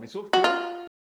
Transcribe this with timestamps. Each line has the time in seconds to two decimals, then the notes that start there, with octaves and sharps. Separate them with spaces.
0.33 F#4
0.44 F4